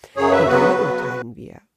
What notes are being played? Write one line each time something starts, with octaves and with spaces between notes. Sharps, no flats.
F#2 C#3 F#3 G#4 C#5
B4 E5
C#3 F#3 B3 F#4 B4
C#3 F#3 B3